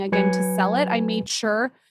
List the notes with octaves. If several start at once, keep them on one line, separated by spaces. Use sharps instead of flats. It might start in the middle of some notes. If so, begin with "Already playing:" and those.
F#3 B4 G#5 G#6 C#7